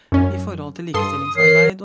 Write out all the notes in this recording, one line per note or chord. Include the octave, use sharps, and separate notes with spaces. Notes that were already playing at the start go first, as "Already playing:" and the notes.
F#2 C#4
G2 A4 C6 D#6
E3 A#4 C#5 C7